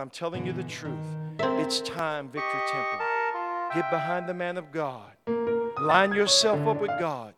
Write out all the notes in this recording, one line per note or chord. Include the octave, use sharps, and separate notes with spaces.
B2 D3 E3
D#3
C4 A4 A#4 E5
G4 D#5 C#6
A#4 A5
F4
E5 G5
A#3
A#4
D#6
A6
G#6
C#5
E5
D3
D4
F5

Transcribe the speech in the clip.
I'm telling you the truth. It's time, Victory Temple. Get behind the man of God. Line yourself up with God.